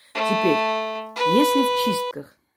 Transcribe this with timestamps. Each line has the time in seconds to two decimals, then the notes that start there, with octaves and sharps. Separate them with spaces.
0.15 A3
1.16 B4